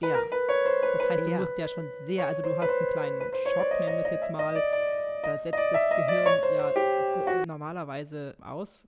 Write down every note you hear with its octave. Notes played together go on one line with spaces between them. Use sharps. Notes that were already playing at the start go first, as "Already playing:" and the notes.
B4
A#4
B4
C#5
C5
B4
B4
C#5
C5
B4
C5
B4
C5
C#5
D5
D#5
D#5
D#5
E5
D#5
D5
D5
D#5
D#5
D5
E5
D#5
D5
C#5
C5
C5
G4
F#4